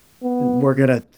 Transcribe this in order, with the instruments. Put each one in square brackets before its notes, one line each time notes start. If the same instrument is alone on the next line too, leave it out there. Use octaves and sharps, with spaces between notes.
[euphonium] B3